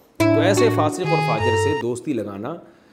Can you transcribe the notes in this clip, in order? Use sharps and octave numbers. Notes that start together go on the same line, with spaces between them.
A2 D4 E4
F#4
D#3 G#4
G2 A4 A#5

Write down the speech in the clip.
تو ایسے فاسق اور فاجر سے دوستی لگانا